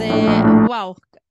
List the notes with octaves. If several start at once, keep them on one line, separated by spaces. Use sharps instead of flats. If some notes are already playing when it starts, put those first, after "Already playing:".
Already playing: A#1
A2 A3 D4
A#1
A2 A3 D4